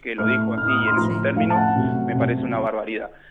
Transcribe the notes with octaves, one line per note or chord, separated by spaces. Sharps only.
A2 A3 F6
A2 A3 F6
D#6
F6
C6
A2 F3 A3 A#5
A2 F3 A3 F5
A5
F#5
C3 F#3 A3
C3 F#3 A3